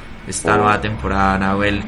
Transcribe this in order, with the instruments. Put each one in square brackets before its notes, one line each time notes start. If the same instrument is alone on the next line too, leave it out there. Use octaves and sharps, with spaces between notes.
[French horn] E2